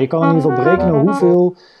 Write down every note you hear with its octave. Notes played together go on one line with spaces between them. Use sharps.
C#4
C4
F#4
F4
E2
A3
C#4
D#3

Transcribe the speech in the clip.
je kan in ieder geval berekenen hoeveel